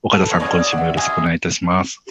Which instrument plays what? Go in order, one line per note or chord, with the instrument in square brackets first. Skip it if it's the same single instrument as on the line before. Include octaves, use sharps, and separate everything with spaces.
[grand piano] A4
B4
C#5
[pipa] B2 G#3 C#4 G#4 [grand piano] D5
[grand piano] D5
F#5
E5
[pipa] B2 G#3 C#4 G#4 [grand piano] E5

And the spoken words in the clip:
岡田さん、今週もよろしくお願いいたします。